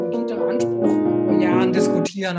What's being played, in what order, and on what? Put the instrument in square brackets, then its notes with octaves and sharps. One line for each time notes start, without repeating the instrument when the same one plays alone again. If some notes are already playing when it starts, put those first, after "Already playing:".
Already playing: [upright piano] A#3 F4 B4 D5
A#3
F4 B4 D5
A#2
G#3 D#4
A#2
G#3 D#4
B2
G#3 D4 G#4